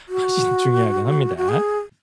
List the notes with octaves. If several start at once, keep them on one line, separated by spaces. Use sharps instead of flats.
F#4
F#4
G#4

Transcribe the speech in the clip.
훨씬 중요하긴 합니다.